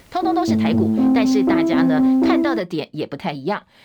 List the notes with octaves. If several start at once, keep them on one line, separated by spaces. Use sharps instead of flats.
E4
A2
A2
C4
C4
E4
C4
C4
E4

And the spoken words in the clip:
通通都是台股，但是大家呢看到的点也不太一样。